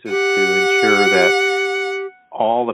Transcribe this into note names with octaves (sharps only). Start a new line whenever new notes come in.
G4 F#5